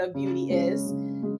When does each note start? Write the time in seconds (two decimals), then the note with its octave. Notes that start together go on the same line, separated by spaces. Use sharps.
0.14 C#3
0.50 G#3 C#4
0.87 C#3
1.23 G#3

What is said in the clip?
of beauty is